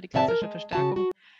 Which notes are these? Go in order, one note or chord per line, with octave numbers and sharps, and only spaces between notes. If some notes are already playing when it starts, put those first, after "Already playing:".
G#2 C3 D5 E5 G#5 A5
A#4
G#3
C#3 F#4 A5
F#4